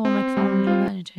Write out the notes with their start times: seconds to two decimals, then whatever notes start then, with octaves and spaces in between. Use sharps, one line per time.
0.05 C4
0.37 G3
0.67 F4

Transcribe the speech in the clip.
Como é que fala o nome do lugar, gente?